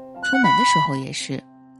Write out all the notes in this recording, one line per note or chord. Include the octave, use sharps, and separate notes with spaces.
F#6
F#5
B5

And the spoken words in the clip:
出门的时候也是，